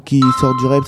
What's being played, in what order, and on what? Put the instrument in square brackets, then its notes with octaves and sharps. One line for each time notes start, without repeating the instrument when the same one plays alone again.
[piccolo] C6 [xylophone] E6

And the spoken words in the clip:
qu'il sorte du Reps.